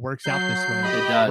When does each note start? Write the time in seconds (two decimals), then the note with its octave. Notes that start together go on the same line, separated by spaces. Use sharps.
0.23 F#3 G6 C7
0.83 G4 D#5 B5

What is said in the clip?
works out this way. It does.